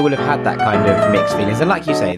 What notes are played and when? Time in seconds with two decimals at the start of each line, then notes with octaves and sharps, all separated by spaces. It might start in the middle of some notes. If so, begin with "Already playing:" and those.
Already playing: G5
0.16 B1 B2 G#3
0.59 F#5
0.73 A#1 A2 F3 G#3 E5
0.87 E5
0.97 E5
1.02 D#5
1.16 D5
1.30 D2 D3 F3
1.88 D3 F#3 D#5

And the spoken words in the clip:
will have had that kind of mixed feelings. And like you say,